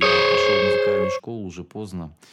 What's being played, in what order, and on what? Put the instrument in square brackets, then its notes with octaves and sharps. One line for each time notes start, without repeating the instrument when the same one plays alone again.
[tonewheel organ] G#4 [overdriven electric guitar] C5 C#5